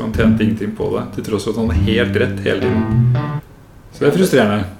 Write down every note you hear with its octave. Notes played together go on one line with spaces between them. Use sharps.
G2
A2
G2
E2
G2
B2
A2
B2
D3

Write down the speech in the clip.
Og han tjente ingenting på det, til tross for at han hadde helt rett hele tiden. Så det er frustrerende.